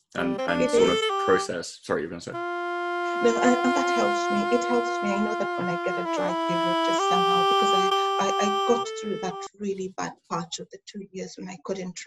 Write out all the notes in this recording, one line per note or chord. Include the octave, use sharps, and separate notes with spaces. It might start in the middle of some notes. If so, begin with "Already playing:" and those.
G3
C4
D4
A4
A4
G4
F4
E4
D4
E4
G4
G4
A4
G4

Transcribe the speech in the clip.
and, and sort is. of process. Sorry, you're to say. No, and, and, that helps me. It helps me. I know that when I get a dry period, just somehow, because I, I, I got through that really bad part of the two years when I couldn't